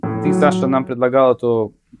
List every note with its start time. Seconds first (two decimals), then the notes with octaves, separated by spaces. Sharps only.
0.03 A2
0.24 F#3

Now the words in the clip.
ты, Саша, нам предлагал эту